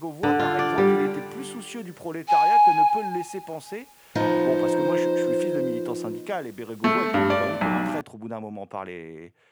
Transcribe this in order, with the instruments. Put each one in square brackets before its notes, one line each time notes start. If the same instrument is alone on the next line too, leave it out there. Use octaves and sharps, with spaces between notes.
[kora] D3
F4
D5
G3
[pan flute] G#5
[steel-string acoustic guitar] F3 B3 D#4 [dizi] C5
[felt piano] A3
G2
D5
B1